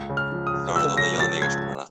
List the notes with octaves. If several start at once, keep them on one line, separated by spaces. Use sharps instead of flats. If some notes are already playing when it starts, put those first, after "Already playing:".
Already playing: C#2
C#3
F6
F3
D#6
C#2
C#2 E6
C#3 A#6
F3 A6
C#2 G#6